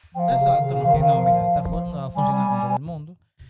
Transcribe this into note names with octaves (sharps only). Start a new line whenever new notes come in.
F3 F5 G5
C3
C#3
D#3
C#3
F3
D#3
F3
G3 G#5
G3
G3